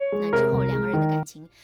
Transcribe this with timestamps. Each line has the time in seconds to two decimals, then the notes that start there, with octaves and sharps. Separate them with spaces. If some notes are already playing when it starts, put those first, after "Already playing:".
Already playing: C#5
0.12 G#3
0.33 C3 A#4
0.52 C2
0.73 G#3
0.93 D#3